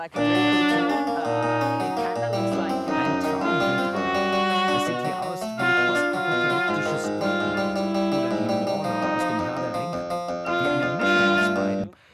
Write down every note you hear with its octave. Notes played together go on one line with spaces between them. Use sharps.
A#2 D4
F#3
F#3
A#3
C#4
A#3
A#2 D#4
A#2
C#4
F#3
A#3
A#2
G3 E4
F#2
C4
F#2 D#4
F#2
D#3
F#2 F4
G3
C4
F#2 F#4
G3
G3
F#3
D4
B2
F#3
F#3
A3
F#3 F4
B2
D4
F#3 F4
B2
F#3
G#2
D#3
G#2
G3 F4
G#2
G3
G3 E4
G3
G3
G#2
G3
G3
F3 D#4
F2
F3
F2
F2
F3
F2
F3
F2
F2 F4
D3
F2
G2 F4
G2
A3
G2